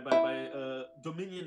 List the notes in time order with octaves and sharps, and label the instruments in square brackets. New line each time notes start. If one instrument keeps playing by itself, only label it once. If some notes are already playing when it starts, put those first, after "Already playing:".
[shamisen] E4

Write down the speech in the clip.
bei, bei äh, Dominion